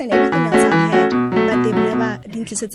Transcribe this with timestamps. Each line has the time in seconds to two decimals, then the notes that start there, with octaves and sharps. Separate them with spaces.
0.12 A3 C#4 F#4
0.32 E3
0.52 A3 C#4 F#4
0.71 E3
0.92 A3 C#4 F#4
1.12 B2
1.32 F#3 A3
1.52 B2
1.72 F#3 A3
1.93 B2